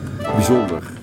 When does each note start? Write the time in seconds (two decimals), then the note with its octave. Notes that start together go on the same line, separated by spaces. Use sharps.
0.19 D5
0.24 D2 D3 G3 B3 D4 E5
0.34 E5
0.44 G5
0.49 D5
0.54 E5